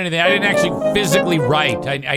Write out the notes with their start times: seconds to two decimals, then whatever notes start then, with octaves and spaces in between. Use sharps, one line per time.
0.24 C3 D#3 F#3 A3 C#4 C#5
0.53 D5
0.81 D#2 D#3 G#3 C4 D#5
1.10 C#5
1.38 D2 D3 F3 B4
1.67 C5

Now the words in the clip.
anything. I didn't actually physically write. I, I